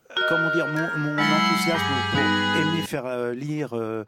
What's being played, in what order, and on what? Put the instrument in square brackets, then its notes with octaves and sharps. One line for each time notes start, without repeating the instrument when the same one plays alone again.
[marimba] F#4 D#5 [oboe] A#4
[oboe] A#4 [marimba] G6 G#6
[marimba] F#3 G#3 [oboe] E4 [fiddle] F#5 C6
[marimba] G2 [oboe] G4 [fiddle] G#4
[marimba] G3 B3 D#4 [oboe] B4